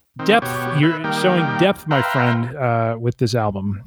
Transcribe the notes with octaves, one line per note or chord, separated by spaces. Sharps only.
D#3 C4
B2 G4 C#5
B4 E5
D#3 G3 A#3 G5
B4 E5 F5 G5 A#5 C6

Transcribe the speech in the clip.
Depth, you're showing depth, my friend, uh, with this album.